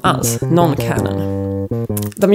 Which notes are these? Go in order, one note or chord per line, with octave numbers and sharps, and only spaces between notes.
C3
A#2
C3
C3
A#2
G2
A#2
G#2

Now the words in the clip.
alls, non-canon. De